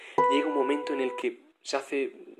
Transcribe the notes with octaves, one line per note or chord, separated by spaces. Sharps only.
B4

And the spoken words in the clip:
llega un momento en el que se hace